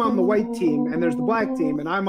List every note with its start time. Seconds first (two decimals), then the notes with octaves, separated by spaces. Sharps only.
0.04 C4
0.09 B3
0.39 A#3
0.67 B3
0.96 B3
1.41 C4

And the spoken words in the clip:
on the white team and there's the black team and I'm